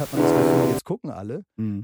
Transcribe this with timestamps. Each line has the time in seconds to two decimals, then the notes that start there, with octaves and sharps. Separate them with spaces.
0.16 E2 D3
0.35 C3
0.53 D3